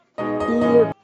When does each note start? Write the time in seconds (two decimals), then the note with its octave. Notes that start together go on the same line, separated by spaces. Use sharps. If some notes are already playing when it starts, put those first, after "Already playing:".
0.18 B2 G#3 D#4 D#5
0.40 D#5
0.61 A2 E3 G#3 C#4 D#5